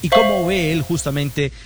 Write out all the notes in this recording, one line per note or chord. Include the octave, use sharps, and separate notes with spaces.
C5 E5 F5 C#6 F#7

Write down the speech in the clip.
¿Y cómo ve él justamente